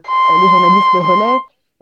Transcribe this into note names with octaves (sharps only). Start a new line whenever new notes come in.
C6
C6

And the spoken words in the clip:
les journalistes le relaient.